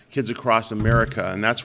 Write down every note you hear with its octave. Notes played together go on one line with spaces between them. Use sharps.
G#2
B2
G3
C#3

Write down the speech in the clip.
Kids Across America, and that's